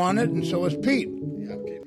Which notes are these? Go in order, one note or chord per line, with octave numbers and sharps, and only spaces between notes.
C#3
E3
F#4
C#4
D3
G#3
F#4
C#4
D3
G#3
B4
G#4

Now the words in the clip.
on it, and so is Pete, Yeah, Pete